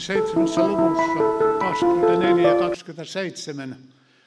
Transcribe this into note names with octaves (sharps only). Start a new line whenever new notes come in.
A4
E4
E4
E4
B5
A4
A4
B5
F4
A4
F4
D5